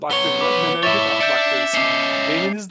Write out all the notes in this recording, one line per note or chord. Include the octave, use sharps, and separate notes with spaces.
B3 C#5 C#7 G7
B4 D6
E4 C#5 E5 A6
D4 G6 C#7
C#4 D#4 D6 C7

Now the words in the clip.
bakteriler, menenjit bakterisi beyniniz